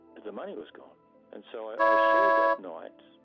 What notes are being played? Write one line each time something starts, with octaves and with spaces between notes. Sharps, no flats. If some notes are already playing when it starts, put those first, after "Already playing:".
E4 C#5